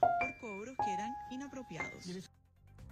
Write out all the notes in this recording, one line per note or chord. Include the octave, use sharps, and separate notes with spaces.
F5
D7
G#5
C7